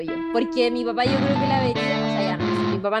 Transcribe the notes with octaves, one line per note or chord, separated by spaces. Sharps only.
E4
G2 B2 G#3 D4
A5
D3 A3 D5
A2 G#3 F4